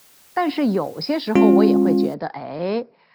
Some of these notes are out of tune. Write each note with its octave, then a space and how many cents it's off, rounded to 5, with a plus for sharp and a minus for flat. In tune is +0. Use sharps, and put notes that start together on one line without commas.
G#3 -20 C#4 -30 F4 +25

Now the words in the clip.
但是有些时候我也会觉得，哎，